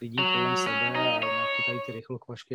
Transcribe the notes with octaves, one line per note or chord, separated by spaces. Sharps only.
F#3
C#4
D#4
C#5